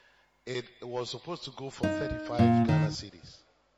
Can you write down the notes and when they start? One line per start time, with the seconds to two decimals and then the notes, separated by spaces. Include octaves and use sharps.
1.83 D#4
2.39 A#2
2.69 D#3